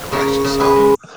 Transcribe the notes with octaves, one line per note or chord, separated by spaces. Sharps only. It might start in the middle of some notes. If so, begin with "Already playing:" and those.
Already playing: F3
C#3 A#4 C#5
C#3
G#4 B4
G#3